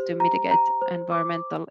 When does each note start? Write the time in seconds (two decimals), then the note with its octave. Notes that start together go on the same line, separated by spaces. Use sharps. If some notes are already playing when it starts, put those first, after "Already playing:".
Already playing: G4 C5
0.20 A#5
0.51 A#5
0.82 C5
1.12 D6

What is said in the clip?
to mitigate environmental